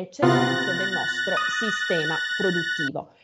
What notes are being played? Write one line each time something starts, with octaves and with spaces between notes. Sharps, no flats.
C3 B3 F4 F#6 A6 A#6
D#6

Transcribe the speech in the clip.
eccellenze del nostro sistema produttivo.